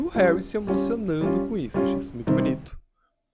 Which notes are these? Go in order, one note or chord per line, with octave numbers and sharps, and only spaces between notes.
G3 C#4 F4
G3 C#4 F4
G3 C#4 F4
G3 C#4 F4
C3 D#3 G3 C4